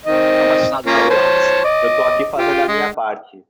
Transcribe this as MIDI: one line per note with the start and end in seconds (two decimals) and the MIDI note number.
0.06 0.73 51
0.06 0.73 60
0.06 0.73 75
0.86 1.08 58
0.86 1.08 61
0.86 1.08 65
1.10 1.63 72
1.10 1.63 73
1.10 1.63 81
1.64 2.30 75
1.64 2.30 86
2.38 2.67 65
2.38 2.67 67
2.68 2.88 56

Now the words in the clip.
abaixado no Avaz. Eu tô aqui fazendo a minha parte.